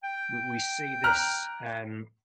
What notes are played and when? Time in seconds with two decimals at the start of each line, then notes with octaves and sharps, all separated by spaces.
0.04 G5
1.04 A#5 F6 F#6